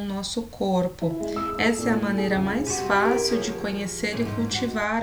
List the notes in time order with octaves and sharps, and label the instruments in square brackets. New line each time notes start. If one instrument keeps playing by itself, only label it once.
[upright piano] E4
G#3
E6
A4
A#2
A2
G#4
C#2
[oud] C3 F#4
E4 A#4
F3 G#4 C#5
A2 C3 E3
G#2
F#4